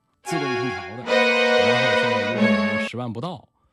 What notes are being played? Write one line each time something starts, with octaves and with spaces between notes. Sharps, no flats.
F#4 F5 G5 G#5
A#3 B4 C5 D#5 F#5
G#3 A3 C#5